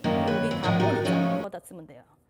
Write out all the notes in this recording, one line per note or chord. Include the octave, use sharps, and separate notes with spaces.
F#2 D3 D#3 A#3 C#4 E4
B4 C#5
C4
A2 D#3 F3 B3 A#4
D#4 F#4 G4 A4 A#4
C#3 F3 G#3 A3 C#4 D#4